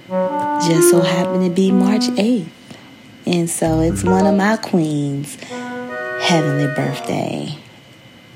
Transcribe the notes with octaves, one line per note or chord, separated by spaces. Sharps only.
F#3
D4
F4
F#3
B3
B1
G2
A#4
D#4
B3 B4
F#4 B4 D#5
B2 A#3 D6